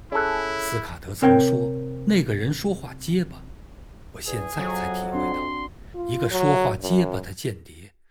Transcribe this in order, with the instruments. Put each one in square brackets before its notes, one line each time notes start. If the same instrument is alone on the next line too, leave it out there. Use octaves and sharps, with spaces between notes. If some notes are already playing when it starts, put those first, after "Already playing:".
[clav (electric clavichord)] C#4 A4 [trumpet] E4 [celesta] G#4 F#6
[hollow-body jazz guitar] C3 C4 A#4 C#5 G5
[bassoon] E2 [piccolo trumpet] G#4
[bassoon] F2 [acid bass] F#3
[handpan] C4 D4 F#4 [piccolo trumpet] C6
[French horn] F4
F#3
F#2